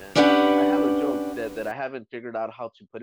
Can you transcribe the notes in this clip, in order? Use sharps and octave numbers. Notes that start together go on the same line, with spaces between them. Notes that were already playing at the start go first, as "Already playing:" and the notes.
C#4 D4 E4 G4 B4 F#5